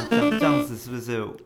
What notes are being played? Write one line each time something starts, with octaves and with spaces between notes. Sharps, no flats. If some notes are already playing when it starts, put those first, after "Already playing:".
A#3
D4
A3
D4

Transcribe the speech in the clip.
十这样这样子是不是